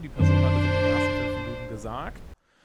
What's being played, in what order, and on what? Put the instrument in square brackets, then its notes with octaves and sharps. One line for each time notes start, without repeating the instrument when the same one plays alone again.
[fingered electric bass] F#2 D#3 C4 [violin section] D4 C5